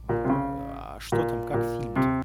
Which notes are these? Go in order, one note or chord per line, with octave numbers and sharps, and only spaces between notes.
A#2
C3
C#3
A#2
A#2
C3